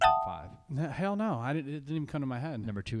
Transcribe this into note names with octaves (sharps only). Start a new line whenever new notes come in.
E5 F#5 G5 A5 D#6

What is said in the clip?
top five. N- hell no i didn't it didn't even come to my head Number two